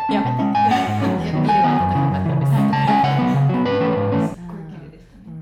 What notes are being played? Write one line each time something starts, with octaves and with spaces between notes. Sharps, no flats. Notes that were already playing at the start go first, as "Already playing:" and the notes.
Already playing: A5
G#3 C#4
B2
G#3 C#4
G#2 G#5
F#3 A3 C#4 F#5
G#2
F#3 A3 C#4
E2
D#3 F#3 B3
E2 G#5
D#3 F#3 B3
F#2
C#3 E3
F#2
C#3 E3
C#3
G#3 C#4
C#3 A5
G#3 C#4 G#5
C#3 F#5
F#3 B3
C#3
F#3 B3
G#2 B4
E3 A3 C#4
G#2
E3 A3 C#4